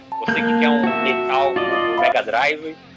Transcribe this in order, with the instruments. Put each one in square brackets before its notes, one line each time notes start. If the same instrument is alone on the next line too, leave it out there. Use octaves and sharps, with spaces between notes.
[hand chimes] A5
[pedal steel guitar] A#3 F#6 G6
F#4 E5
F4 D5 D#5
[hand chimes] E5 F5 B5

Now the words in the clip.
Você que quer um metal com- do Mega Driver